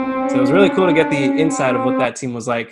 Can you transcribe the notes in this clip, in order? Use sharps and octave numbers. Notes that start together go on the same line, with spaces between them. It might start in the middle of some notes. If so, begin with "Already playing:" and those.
Already playing: C4
C#4
D4
C#4
C4